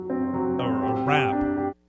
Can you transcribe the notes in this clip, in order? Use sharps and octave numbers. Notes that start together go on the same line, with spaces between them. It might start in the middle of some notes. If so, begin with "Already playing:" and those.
Already playing: F#3
C4
F#3
C4
G4
G4
D4
G4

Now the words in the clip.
or a rap,